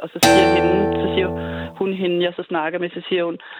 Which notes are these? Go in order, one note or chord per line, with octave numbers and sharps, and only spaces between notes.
E2 A4 G5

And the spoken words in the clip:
Og så siger, hende, så siger hun hende, jeg så snakker med, så siger hun,